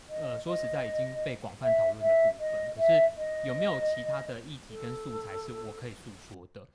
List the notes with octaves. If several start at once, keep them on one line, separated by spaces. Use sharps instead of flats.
D#5
D#5
E5
E5
D#5
E5
D#5
A4